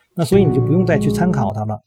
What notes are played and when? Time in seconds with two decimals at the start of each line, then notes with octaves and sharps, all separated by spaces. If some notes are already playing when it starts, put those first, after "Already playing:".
0.32 A#1 D3 F#4
0.93 G#3